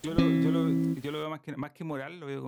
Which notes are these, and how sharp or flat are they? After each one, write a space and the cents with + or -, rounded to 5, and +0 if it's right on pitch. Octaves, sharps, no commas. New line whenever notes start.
E3 +0 C4 +45